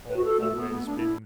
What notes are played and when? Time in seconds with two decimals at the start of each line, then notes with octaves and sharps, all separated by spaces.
0.08 B4
0.16 F#4
0.24 A4
0.40 A3
0.55 B3
0.71 B3
0.86 D4
0.98 E4